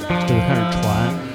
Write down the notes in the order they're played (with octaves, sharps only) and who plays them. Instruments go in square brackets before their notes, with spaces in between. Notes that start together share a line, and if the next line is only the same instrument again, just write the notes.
[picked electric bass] F3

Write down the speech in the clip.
就是开始传，